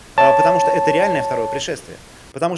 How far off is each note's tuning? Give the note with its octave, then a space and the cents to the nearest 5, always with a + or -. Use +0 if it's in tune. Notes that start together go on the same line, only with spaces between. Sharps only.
C#5 +0 A5 +0